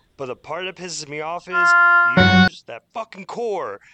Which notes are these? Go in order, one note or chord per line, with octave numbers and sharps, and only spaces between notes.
F4
G2 F#3 F#4